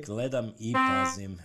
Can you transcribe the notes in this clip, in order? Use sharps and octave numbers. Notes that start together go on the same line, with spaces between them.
C4